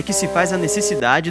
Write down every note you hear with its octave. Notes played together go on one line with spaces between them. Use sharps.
G3
G#3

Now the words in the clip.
que se faz a necessidade